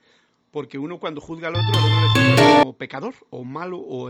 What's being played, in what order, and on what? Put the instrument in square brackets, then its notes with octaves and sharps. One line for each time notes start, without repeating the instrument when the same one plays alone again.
[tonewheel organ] A2 A5
[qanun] C6
[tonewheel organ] B2 C4 [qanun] C#5
[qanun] D4 A#4 [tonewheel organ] G#4 E5 F5